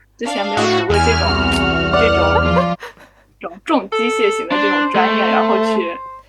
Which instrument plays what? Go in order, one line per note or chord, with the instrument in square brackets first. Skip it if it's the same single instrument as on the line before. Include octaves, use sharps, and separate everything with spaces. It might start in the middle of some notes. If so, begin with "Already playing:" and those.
[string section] D4 F5
[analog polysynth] A2 F#4
[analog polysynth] E2 F6 [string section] E4 G#5
[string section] C2 F#4
[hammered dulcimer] D5 [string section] F#5
[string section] F3 F4
[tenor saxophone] A4
[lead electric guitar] D4 [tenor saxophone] C5
[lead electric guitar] A3